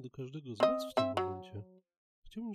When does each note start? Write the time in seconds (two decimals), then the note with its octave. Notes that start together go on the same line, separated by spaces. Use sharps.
0.60 C4 D#5
0.97 C4 E5
1.17 F#3